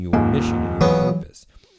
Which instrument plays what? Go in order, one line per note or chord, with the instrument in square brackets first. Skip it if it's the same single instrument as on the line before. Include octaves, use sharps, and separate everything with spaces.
[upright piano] D#1 G#2 G#5 [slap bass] A#3
[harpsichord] C#3 B3 [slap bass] E3 F#3